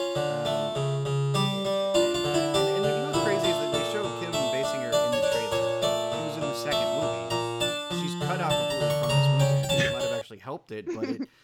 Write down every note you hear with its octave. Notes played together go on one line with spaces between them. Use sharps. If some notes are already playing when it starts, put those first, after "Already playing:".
Already playing: C#4 F4
D3
A3
C#3
C#3
G3 G4
G3
D4 F4
F4
D3
E4
D4 G4
D3
A#2 E4
A3 F4
A#2 A4
A#2
A3 E5
D4
D4 D5
C#5
D4
A#4
A#2 C#5
A3 D5
A#2
A#2
A3 E5
A#2
A#2 A#5
D4 A5
F3
D3
D3 A5
A#5
D3
C#6
C#6
C#3 A#5
C#4 G5
G5
C#4 A5
C#4